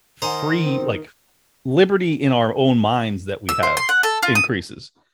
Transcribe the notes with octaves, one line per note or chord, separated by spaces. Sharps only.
D#3 C5 F#5 G#5 A#5
C4
E6
C5
C6
F#5
A4
F4
D#6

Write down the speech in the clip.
free like liberty in our own minds that we have increases.